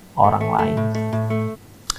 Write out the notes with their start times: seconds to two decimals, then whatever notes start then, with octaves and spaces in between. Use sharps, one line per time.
0.24 A3
0.41 A3
0.59 A3
0.77 A2
0.95 A3
1.13 A2
1.30 A3